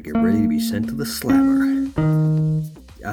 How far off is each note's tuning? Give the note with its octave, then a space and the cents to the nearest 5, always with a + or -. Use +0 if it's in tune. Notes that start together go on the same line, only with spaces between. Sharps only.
A#3 -40
C#4 -35
D#3 +0